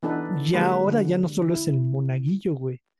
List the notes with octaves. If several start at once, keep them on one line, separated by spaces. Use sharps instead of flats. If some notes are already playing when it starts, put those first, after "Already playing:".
E3 B3 D4 D#4 A4 B4
D3 F#3 G#3 A#3 G4 B4
D3 F3
E4